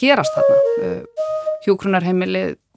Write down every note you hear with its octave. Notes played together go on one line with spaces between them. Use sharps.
D#5
C#5
A#4
D#5